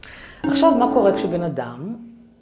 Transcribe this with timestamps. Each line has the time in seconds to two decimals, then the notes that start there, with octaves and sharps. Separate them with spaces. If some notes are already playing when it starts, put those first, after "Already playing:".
0.44 C#4 D#4
0.74 A2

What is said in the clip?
עכשיו, מה קורה כשבן אדם